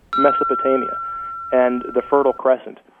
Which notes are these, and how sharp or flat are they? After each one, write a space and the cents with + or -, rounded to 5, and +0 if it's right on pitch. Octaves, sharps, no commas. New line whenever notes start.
E6 +45